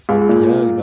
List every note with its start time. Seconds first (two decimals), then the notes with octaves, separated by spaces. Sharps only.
0.09 C#2
0.29 A#2